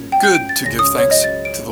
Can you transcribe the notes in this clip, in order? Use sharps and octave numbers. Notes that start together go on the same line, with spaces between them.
G5
G6
D7
A6
A#6
D#6
C#5
D#5
A6
D7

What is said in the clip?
good to give thanks to the